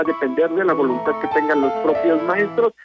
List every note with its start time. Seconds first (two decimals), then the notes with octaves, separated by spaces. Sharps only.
0.05 E4 C#6
0.27 E4
0.48 E3
0.68 E3 C#6
0.89 A3 A#5
1.05 C#6
1.10 A4 A#5
1.23 G5
1.31 A4 A5
1.52 A4
1.63 F5
1.73 A3
1.87 D5
1.94 A3 E5
2.16 E4
2.37 E3